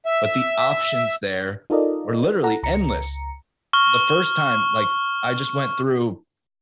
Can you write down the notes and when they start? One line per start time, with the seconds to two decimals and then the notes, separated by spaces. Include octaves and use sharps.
0.06 E5
1.70 D#4 F4 A4 A#4 D5 D#5
2.43 A4 F#5 A#5
2.63 C#2 A#5 C#7
3.73 C#6 F6 G7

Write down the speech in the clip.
but the options there were literally endless. The first time, like I just went through,